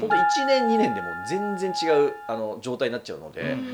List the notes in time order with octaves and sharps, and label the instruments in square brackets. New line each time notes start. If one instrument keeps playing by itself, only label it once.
[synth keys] G#5 F6 A6